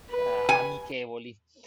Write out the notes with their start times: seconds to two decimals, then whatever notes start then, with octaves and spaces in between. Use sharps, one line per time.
0.10 B4
0.49 G#5